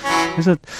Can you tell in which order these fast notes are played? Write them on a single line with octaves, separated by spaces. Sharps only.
C#4 E3 F#3